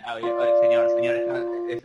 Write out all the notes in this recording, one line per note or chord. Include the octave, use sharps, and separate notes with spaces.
F4 D5